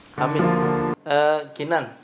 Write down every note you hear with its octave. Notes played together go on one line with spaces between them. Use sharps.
D3
F3 A#3 F4
D3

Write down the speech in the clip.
Hamis. Eh Kinan.